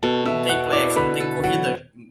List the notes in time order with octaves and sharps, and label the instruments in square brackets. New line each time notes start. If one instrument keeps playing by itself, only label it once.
[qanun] B2 [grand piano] A4 A5
[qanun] B2 [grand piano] E5 E6
[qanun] B3 [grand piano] F#5 F#6
[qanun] E4 [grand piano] D5 D6
[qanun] D3 [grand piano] B4 B5
[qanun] A4
[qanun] F#3 [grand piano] F#4 F#5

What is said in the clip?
Não tem play action, não tem corrida